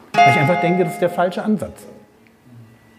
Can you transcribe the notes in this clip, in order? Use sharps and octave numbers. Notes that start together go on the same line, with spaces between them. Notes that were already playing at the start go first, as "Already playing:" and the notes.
G#3 F5